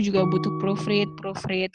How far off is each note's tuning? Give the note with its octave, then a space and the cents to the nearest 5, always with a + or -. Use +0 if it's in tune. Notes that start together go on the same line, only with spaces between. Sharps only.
D#3 +0 F#4 +0 C#6 +30